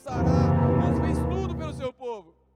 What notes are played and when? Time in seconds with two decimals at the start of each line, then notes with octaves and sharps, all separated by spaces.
0.10 F#1 D#2 C3 E3